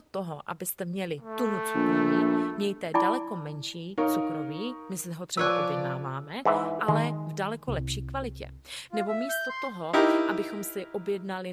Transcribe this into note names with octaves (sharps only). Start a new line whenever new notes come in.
A3
A#1
E4 D5 G#5 A5 B5 D6
D#4 A#4 C#5 F5
F3 B4 C#5 D5 G#5 E6 F#6
G#2 E3 E5
D#3 G#3
C2
F4
E5
G6
C6
D#4 E4 G4 A#4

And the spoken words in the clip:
toho, abyste měli tunu cukroví, mějte daleko menší cukroví, my si ho třeba objednáváme, ale v daleko lepší kvalitě. Nebo místo toho, abychom si objednali